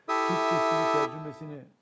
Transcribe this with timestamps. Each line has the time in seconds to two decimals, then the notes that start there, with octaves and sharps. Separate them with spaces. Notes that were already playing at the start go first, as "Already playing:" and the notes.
0.09 E4 G4 A4 E5 D#6 E6